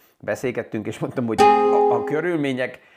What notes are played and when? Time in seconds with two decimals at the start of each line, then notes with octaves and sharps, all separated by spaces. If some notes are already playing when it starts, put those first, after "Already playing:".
1.38 C4 G#4